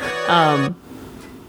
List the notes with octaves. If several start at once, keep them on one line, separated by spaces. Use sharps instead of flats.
E3 F#4 C#5 D5 C#6 D#6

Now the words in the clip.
Um